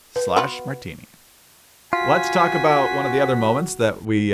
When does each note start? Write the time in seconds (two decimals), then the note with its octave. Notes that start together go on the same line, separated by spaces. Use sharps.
0.16 B4
0.36 B3 F4 F#4
1.93 F4 F#4 G#5 B6